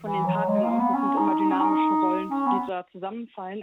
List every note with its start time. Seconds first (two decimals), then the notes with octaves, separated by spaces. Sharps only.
0.03 E3
0.25 F#3
0.48 G#3
0.63 A#3
0.79 B3
0.94 C#4
1.17 D#4
1.39 D#4
1.50 C#4
1.60 D#4
2.31 C#4
2.46 B3